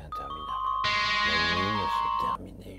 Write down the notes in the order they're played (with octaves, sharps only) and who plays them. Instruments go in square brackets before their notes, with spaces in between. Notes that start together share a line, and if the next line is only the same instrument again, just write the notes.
[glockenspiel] D#6
C#6
C6
C6
C#6
[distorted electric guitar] G#3
[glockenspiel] C#6
A#5
A#5
C6
C#6